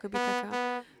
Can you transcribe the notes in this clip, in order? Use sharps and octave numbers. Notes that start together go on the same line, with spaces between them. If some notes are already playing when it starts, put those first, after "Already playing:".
B3
B3